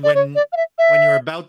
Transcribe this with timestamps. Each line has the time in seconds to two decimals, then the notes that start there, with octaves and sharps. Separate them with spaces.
0.03 D5
0.15 C#5
0.35 D5
0.53 F5
0.57 E5
0.78 E5